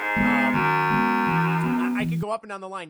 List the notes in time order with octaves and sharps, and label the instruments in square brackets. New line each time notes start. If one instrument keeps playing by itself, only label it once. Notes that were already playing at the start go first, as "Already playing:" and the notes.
Already playing: [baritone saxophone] G#2
[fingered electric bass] G#3 B3
[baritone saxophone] F#2 [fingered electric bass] D#3
[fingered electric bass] G#3 B3
E3
B3
E3